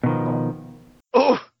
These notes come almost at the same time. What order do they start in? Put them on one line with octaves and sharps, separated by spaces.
B2 D#3 F3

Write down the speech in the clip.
Ja. Oh.